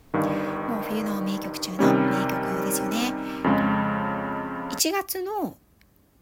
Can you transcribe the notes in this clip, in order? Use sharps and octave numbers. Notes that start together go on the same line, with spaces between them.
G1 G2 D#3
C3 D#3 G3 C#4
F2 C#3 G#3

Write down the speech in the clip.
もう冬の名曲中の名曲ですよね。1月の、